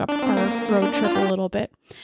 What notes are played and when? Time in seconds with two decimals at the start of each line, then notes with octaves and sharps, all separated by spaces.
0.08 D4
0.23 C4
0.37 A#3
0.82 D4
0.93 D4
1.05 F4
1.15 G4